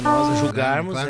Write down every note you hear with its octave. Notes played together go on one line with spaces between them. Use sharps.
D4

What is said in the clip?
Nós julgarmos, claro.